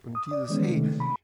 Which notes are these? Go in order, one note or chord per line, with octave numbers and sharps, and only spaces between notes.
D#6
D5
D#3 E3 G#3 B3 C#4
C3 D#3 A3
B5